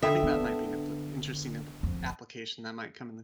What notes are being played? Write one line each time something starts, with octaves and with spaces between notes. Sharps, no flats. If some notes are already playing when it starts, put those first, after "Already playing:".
D3 A4 E5 G5 B5
D3 B3 D4
F2